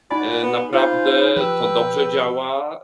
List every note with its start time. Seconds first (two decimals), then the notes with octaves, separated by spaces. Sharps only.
0.11 D#4 F#4 D5 G#5 B5
0.43 B3
0.73 F4 C5
1.36 F3 G4 B4 G5 E6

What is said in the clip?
E, naprawdę to dobrze działa.